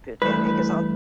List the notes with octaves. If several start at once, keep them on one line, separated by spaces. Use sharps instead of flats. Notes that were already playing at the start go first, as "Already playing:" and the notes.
G2 E3 A3 B4